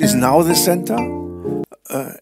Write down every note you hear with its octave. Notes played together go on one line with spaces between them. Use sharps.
D#2 G#3
D3 F3 A#3 D4
F2 D4
D3 F3 G#3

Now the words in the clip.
is now the center, uh,